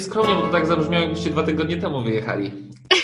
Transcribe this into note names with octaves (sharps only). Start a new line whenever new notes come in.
F2 A2 A3 C#5 G#5 B5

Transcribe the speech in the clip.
skromnie, bo to tak zabrzmiało, jakbyście dwa tygodnie temu wyjechali.